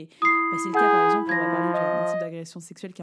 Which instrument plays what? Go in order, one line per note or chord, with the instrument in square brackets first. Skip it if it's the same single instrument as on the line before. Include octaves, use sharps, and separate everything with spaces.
[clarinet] E4 [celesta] D#6 C7
[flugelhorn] G#4 [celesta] F#5 G6
[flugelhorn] F3 [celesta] G#6 A#6
[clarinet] D#5